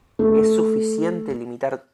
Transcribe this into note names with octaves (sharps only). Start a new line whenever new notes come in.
A3